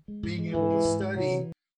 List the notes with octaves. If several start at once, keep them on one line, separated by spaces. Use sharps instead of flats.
G#3
G#2
G#3
G#2 E3
G#3
G#2
G#2
C3 F#3
E3